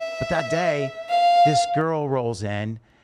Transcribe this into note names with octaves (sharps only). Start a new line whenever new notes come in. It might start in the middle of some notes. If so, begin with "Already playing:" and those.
Already playing: E5
F5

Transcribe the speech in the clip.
but that day, this girl rolls in